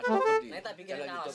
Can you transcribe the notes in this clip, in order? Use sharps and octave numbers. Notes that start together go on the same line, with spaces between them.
B4
A3
G4
C5
A4